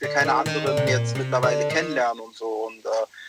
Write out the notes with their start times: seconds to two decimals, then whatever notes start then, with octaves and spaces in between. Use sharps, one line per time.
0.03 D3
0.20 D3
0.25 D#3
0.46 D#3
0.66 D3
0.77 C3
0.87 A#2
1.15 C3
1.43 D3
1.70 D#3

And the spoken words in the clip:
wir keine anderen jetzt mittlerweile kennenlernen und so, und äh,